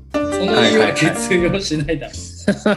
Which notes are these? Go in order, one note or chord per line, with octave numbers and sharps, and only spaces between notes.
D4
G4
F4
D4
D4
A#3